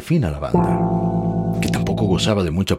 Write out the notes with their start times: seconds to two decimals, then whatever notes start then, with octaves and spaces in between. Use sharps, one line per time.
0.54 A1 F3